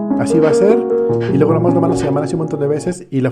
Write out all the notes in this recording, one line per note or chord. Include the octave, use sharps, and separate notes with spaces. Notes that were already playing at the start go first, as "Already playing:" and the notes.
Already playing: G#3 E4
C#4
A#3
A#3
F#4
A#3
A#2
F#3
A#2
C#4
F#4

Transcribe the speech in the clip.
así va a ser, y luego nada más lo mandas a llamar así un montón de veces y la